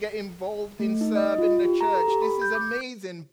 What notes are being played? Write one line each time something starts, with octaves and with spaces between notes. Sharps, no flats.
A3
D#4
D#5
F4
G4
A#5
A4
G4
B5
G6
D6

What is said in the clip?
get involved in serving the church this is amazing